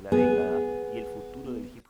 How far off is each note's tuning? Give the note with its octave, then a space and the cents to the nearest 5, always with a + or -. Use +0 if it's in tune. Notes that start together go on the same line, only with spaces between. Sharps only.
B3 +0 G#4 +0